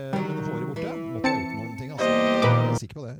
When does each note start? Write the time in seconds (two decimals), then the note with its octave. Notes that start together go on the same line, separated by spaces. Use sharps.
0.13 D#3 F#3 G3
0.76 E3
1.24 C4 A5 C#7
1.99 E2 G3 A#3 G4 C5 D#5
2.42 A#2 D#3 F3 B4 D6